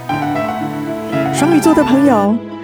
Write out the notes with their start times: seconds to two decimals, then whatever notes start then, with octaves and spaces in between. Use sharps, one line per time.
0.09 D3 G5
0.22 F#5
0.35 A3 E5
0.48 F#5
0.61 D3
0.87 E4
1.12 C#3 E5
1.25 F#5
1.38 G3 G5
1.51 G5
1.64 C#3 A5
1.73 B5
1.82 A5
1.90 D4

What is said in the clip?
双鱼座的朋友，